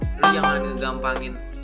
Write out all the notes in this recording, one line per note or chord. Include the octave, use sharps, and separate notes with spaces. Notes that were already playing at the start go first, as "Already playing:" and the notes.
G3 G4
G4 C5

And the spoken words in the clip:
lu jangan ngegampangin